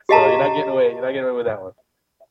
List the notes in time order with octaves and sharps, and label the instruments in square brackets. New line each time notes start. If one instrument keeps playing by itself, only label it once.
[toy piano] G4 G#4 D#5 F5 A5 A#5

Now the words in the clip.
So you're not getting away. You're not getting away with that one.